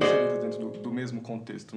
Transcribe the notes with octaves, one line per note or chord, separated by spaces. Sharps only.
F#4 G#4 C5 D5 D#5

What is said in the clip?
inseridas dentro do, do mesmo contexto,